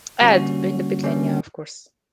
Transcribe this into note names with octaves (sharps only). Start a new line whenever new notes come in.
D3 G3 A#3 C#4 F#4
D3 G3 A#3 C#4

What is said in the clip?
اد بين ذا بيت لين يا اوف كورس